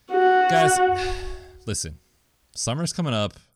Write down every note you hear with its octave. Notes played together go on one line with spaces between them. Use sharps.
F#4